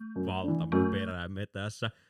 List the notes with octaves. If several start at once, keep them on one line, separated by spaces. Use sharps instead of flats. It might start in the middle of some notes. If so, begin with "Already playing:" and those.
Already playing: A3
F#2
E3 D4
F#2 A3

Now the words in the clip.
valtamon perämetässä